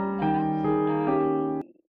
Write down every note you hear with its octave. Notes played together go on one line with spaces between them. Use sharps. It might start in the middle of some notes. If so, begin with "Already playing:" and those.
Already playing: G3 C#4 A#5
D#3 G5
D#3 G#4
C#4 G4